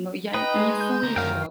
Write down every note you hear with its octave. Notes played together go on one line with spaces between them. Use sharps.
D#4 B4 D#5 G5
G#3
G6
D2 A#4
F#2 D#3 F5 G5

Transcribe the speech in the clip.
Но я не слышала.